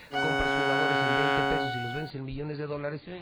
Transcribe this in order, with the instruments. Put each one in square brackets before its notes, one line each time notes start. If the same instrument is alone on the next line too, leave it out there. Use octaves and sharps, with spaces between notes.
[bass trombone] C#3 [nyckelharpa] F#5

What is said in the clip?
compras jugadores en 20 pesos y los vendes en millones de dólares